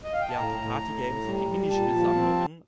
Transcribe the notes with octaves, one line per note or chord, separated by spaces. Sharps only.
D#5
F5
G5
A5
A2 A#5
A2
A2
A2
G3
G3
A#2 A5
F3
C4